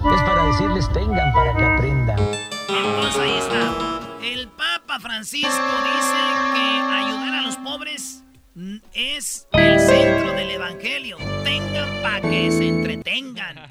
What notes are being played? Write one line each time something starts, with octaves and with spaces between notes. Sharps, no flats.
D4 B5
F#5
A#4 B5
D#4
G#2
A5
D5
G3
G#2
D#4
C#3
F#2
A#2
E3
E3
C4 C#5 D5 A5
D1 G3 E4 D#5
C5 C#5
G1 D5
E2 E3 A3 D4 C#7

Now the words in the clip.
Es para decirles tengan para que aprendan. Entonces ahí está. El Papa Francisco dice que ayudar a los pobres es el centro del Evangelio. Tengan para que se entretengan.